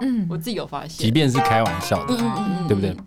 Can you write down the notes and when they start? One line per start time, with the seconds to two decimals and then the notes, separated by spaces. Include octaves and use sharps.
1.35 A#3 E4 G5
1.66 E3 D4
1.80 F4 B4 C5
1.95 C#3
2.19 C3
2.36 G4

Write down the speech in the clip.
嗯，我自己有发现，即便是开玩笑的，嗯嗯。对不对？